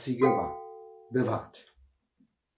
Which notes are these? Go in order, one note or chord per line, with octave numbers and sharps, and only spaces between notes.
F#4 A4 F5 G5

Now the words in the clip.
sie bewahrt.